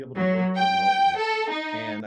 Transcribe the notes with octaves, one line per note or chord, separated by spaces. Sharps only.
F#3
G5
A4
D#4